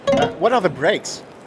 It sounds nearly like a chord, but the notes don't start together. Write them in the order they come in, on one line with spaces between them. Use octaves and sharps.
C#5 C4 E4 A#4